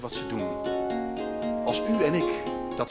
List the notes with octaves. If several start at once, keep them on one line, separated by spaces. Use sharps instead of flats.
C#4 F#4 A4
G#3
C#4 F#4 A4
A#3
D#4 G#4 C5
A#3
D#4 G#4 C5
C4
F4 G#4 C#5
C4
C#5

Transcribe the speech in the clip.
wat ze doen. Als u en ik dat